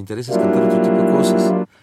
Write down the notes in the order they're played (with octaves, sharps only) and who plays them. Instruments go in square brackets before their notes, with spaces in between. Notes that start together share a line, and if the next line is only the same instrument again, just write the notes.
[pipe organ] F#3 G3 A#3 D4 E4 F4